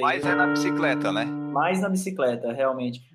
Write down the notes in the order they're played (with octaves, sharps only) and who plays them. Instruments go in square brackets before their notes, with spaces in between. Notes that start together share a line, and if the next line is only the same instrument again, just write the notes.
[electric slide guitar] D3 A#4